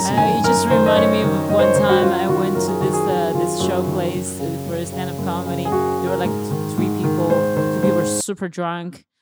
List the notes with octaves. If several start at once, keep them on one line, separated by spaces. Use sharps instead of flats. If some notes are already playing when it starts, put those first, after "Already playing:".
Already playing: F#2 A#5
D#3 G#5
F#2 A#4
D#3 C5
D#5
F#2 C#5
D#3
F#2 D#5
C5
C#5
D#3 C5
F#4
F#2 F4
D#3 F#4
F#2 A#4
G#4
D#3 F#4
G#4
F#2 G#4
D#3 F4
F#2 F#4
D#3
F#2
C#3
F#2
C#3
F#2
C#3
G#4
F#2 F#4
C#3
A#4
G#2
D#3
G#2
D#3
G#2 C5
D#3 C5
G#2 C5